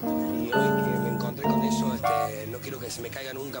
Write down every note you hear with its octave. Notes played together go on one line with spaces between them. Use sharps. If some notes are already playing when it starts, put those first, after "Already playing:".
A#3 D#4
C#3 G3 A3 G#4 A5 F#6
D2 A3 A#3 A#5
D5 F5 F#5 C#6 D6